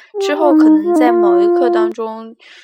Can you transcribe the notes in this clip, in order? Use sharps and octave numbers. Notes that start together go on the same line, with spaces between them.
G#4
G4
G4
F4
D#4
F4
D#4
F4